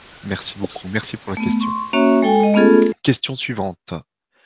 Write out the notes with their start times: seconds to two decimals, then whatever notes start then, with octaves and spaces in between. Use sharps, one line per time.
1.37 A3 B3
1.61 C6 C#6
1.93 A#3 C#4 F#4 C#5 E5 C#6
2.22 G#3 A4 G5 G#5
2.40 G#3 D#5
2.54 A3 B3 C#4 F4 G#4 A4